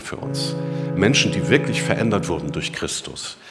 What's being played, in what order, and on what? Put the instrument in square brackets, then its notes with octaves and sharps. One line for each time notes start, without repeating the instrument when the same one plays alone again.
[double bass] C#3 E3